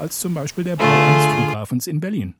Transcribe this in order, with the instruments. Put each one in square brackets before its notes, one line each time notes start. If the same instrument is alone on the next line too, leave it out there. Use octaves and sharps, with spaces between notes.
[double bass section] D3 [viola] A3 [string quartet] F4 G#4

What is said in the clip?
als zum Beispiel der Bau eines Flughafens in Berlin.